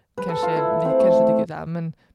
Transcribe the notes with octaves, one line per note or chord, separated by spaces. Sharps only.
B4
A4
F4
E4
C4
A3